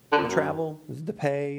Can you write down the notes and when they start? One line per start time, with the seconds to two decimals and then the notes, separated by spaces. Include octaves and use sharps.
0.12 D3
0.17 F2
0.23 A#2
0.28 F#2